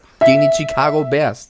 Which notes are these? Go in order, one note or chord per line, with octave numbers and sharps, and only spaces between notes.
E5